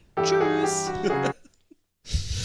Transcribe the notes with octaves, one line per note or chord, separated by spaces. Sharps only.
G2 E3 G3 G4 A4
F#4 G#4
G4
F#4
C#3 F#3 F#4 G#4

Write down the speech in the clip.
Tschüss.